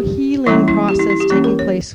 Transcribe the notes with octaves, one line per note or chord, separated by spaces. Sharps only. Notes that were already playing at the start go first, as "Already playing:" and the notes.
Already playing: G4
E3 G3 A#3 C#4 E4
E4
G4
E4
E4
G4
E3 A#3 C#4 C#5
A#4
C#5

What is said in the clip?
healing process taking place